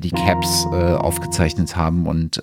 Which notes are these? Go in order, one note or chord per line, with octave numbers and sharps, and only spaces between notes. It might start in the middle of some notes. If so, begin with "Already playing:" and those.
F2 D#3 F4 A#5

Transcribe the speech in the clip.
die Caps äh, aufgezeichnet haben und